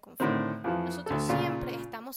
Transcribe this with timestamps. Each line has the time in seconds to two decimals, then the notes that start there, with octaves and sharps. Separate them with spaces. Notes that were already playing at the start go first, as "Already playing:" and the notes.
0.20 A2 D3 D#3 C4
0.64 F2 E3 F3
1.06 D2 A4
1.29 A#2 C#3 F4